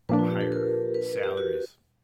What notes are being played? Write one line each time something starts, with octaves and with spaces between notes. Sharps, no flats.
A#2 F3 A#3 D4 B4
F4
G4
A4
A#4
B4
A#4
G4
F#4